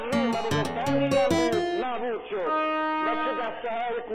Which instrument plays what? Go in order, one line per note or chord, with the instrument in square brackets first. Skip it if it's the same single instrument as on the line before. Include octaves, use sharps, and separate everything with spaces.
[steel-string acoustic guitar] A#3
G#4
D3
E2
C#3
C#5
E4
F4
[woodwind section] D#4